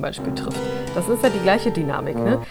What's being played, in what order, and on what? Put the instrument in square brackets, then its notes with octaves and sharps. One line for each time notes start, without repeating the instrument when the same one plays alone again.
[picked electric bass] E1 C#2 C4 [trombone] F#2
[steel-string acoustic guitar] G3 B3 [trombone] A#4
[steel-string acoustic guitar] E3 [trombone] A4
[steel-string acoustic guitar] G4 A#4 D5
[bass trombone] A#2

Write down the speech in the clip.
Beispiel trifft. Das ist ja die gleiche Dynamik, ne?